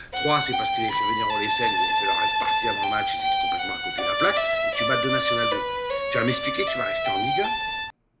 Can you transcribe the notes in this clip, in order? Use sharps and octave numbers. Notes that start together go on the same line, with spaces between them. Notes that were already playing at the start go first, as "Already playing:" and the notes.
F#5
G5
B5
A5
A5
G5
G5
F#5
D5
E5
D5
B4
C#5
D5
E5
G5
A5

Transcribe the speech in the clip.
3, c'est parce qu'ils avaient fait venir Olesen, ils avaient fait leur rêve partie avant le match, ils étaient complètement à côté de la plaque. Et tu bats de National 2. Tu vas m'expliquer, tu vas rester en Ligue 1